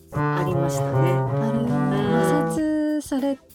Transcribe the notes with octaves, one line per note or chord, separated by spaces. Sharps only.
D3
C#3
C3
C#3
D3
E3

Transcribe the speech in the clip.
ありましたね。ある。うん。摩擦され